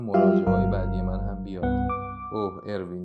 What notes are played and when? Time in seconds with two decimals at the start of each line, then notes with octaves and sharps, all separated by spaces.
0.14 F#3 G3 F4 G4 E5 F5
0.47 G1 G2 F#3 A#4 F5
1.62 C2 G2 B3 F#5
1.89 D6